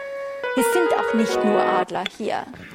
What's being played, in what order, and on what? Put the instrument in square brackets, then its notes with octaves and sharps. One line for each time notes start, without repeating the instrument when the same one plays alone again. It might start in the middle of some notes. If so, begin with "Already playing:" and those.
Already playing: [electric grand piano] C#5
B4
A#4
A#4
G#4
A#4
C#5
C#5
[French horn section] D#3 G#3 B3 F#4 [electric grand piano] B4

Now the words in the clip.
Wir sind auch nicht nur Adler hier,